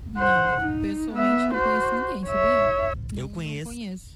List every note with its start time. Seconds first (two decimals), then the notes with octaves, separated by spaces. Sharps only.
0.18 C5 F#5
0.61 D#4
1.14 B3 E5
1.54 F#4 C5
2.27 C#5 E5